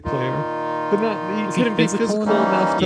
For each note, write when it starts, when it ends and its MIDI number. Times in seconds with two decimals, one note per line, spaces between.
0.04 2.11 46
0.04 2.11 51
0.04 2.11 63
0.04 2.11 65
2.25 2.79 52
2.25 2.79 55
2.25 2.79 58
2.25 2.79 61
2.25 2.79 63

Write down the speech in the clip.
player, but not he Is couldn't be physical physical enough? enough, to